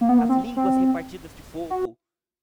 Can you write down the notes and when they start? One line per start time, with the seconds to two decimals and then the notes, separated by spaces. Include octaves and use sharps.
0.01 A#3
0.09 B3
0.18 A#3
0.29 C4
0.56 C4
1.70 F#4